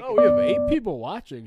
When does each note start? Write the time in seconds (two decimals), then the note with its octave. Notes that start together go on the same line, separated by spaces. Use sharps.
0.18 B3 D5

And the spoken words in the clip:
Oh, could we have eight people watching.